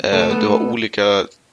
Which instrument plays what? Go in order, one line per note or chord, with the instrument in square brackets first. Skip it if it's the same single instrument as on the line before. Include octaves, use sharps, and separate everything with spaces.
[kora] A3
A4
B3